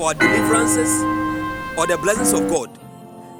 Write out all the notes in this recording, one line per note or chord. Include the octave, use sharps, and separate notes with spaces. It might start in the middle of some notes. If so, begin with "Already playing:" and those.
G#2 B2 G#3 C4 C5 F#6 B6 C7
C2 G2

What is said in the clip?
our deliverances or the blessings of God.